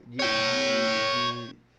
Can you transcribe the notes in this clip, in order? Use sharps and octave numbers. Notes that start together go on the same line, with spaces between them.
C#5 G5